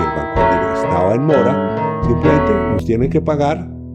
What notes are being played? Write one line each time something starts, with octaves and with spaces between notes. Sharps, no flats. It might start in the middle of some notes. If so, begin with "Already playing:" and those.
Already playing: D#3 E4
F#3 A3 C#4
D#3
F#3 A3 C#4
D#3
F#3 A3 C#4